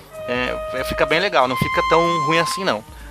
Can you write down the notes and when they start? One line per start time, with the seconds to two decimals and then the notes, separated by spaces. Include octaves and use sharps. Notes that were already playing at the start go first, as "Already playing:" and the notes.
0.11 D#5
1.45 C6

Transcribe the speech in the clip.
é, fica bem legal, não fica tão ruim assim não.